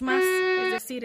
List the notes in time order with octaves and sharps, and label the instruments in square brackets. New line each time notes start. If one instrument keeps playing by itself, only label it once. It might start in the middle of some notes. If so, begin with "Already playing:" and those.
[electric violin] F#4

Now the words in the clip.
más, es decir,